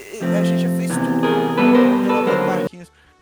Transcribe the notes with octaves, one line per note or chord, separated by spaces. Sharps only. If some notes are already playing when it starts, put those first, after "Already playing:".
F2 C3 F3 A3 C4
E2 C3 E3
G#4 A#4
B2 G3 B3 A4 B4
A#4 C5
A4 B4
D#2 D3 F#3 A#4 C5